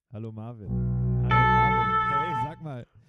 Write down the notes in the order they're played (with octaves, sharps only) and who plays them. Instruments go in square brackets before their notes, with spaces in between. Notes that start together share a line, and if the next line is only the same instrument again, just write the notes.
[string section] B1
[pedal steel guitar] A4